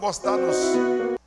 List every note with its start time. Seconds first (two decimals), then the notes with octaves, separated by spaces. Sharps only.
0.24 C4 F#4
0.37 C4
0.48 D#4
0.61 E4
0.74 B3
1.00 A#3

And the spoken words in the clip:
gostar dos